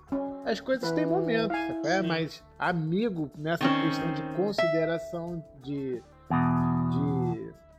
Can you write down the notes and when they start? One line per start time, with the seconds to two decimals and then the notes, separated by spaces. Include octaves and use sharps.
0.12 C#4
0.83 E3 B4
1.50 E4 F5 G#5
3.61 D#3 C4 C#4
4.58 E5
6.30 E2 B2